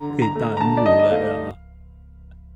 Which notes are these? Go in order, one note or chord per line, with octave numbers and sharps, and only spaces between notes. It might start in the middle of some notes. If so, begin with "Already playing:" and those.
Already playing: D3 A#5
D3
A#5
A3
A#5
D3 A5
D5
D#4 D#5
D#5
A3 F5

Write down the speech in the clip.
给耽误了呀。”